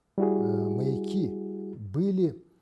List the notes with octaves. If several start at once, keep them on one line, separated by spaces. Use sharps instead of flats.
G3 E4 F#4 G#4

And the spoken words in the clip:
э, маяки, были